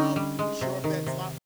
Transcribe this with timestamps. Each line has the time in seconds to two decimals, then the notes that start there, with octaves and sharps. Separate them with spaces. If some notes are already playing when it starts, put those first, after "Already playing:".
Already playing: D3 C#4 D#4
0.16 G3
0.39 G#3
0.61 C3
0.84 D#3
1.07 C3